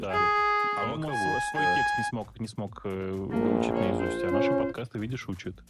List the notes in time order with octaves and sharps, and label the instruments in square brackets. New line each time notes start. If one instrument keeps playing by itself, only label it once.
[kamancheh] G#4
G#5
G#5
[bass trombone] A#1 [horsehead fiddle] A3 A#3
[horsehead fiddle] A#3 C#5
F4 C5
[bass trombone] C#4